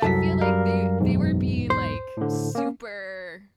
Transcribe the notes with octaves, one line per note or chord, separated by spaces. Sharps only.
C2 F#2 A4 B6
G3 A#4 F5
B1 E2 G#2
C5
A2 D3
A#3 C#4